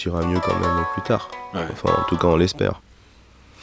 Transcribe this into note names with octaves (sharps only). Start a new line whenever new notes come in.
D4 F#4
E4
D5
F#3 A4 C#5
A4 C#5
B3
F#3
B3
B2
G3 A4 C#5
D4